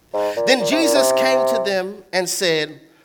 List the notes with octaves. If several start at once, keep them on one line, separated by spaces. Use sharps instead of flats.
G#2
A#2
A#2
C3
A#2
C3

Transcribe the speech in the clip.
Then Jesus came to them and said,